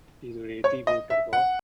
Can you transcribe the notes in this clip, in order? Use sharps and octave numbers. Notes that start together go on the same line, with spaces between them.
C#5
D#5
E5
F#5